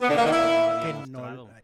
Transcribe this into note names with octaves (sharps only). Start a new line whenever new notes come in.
B3
D3
A#3
D#3
E4